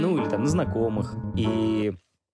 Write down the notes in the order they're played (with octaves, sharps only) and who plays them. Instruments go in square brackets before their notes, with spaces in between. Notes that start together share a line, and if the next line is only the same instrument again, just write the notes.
[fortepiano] G#2 G#3 D4 A4
[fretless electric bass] F#2
F#2
A2
B2
A2
G#2
F#2
[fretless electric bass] G#2 [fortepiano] F#3 C#4 E4 A4